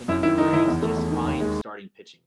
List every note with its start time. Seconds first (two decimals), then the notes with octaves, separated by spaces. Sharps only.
0.08 F#2 E4
0.23 D#3 E4
0.38 D#3 D#4
0.53 F#1 E4
0.67 E2
0.83 A3
0.97 E2
1.11 D#3
1.26 D#2
1.40 G#3